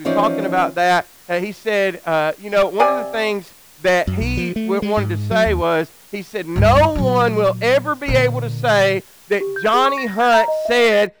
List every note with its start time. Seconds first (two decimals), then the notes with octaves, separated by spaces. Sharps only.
0.05 E3 F3 C#4 D#4 D5
2.80 C3 G4 D5 G#5
4.07 F#2
4.21 B1
4.37 F3
4.56 A3
4.82 G#3
4.97 G#2
5.31 F#3
5.46 D#2
6.56 C#2 G2
6.95 A#2 F#3
8.08 A#2 D3
9.41 G4
9.56 G6
9.74 G#4
9.85 C#6
9.98 A#6
10.21 G#6
10.34 A#5
10.48 D#5
10.65 E5
10.92 A6